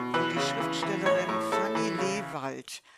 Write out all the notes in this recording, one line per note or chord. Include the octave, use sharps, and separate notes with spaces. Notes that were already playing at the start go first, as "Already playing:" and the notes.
Already playing: B2
E3 B4
C#3
E3
E3
A2 C#5
A2
A2 A4
E3
C#3